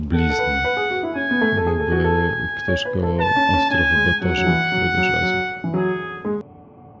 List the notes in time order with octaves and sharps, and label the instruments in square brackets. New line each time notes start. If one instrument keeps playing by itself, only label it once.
[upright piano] A4 [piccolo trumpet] F#5
[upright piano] A4
B4
B4
G#4
F#4
E4
[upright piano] C#4 [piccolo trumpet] G#5
[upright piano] B3
A3
A4
[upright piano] G#4 [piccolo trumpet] G#5
[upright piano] A4
F#4
A4
C#5
B4
A4
[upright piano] B4 [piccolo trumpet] A5
[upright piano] C#4
C#4
[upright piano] C#4 [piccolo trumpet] G#5
[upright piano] G#3
[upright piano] F#3 [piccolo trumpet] F#5
[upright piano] F#3
E3
F#3
F#3
F#3
E3
[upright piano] F#3 [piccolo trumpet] G#4
[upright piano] G#3